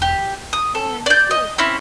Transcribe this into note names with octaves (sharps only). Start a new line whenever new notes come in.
G4
D#6
A4
D5 G6
D#5
C4 C#4 E4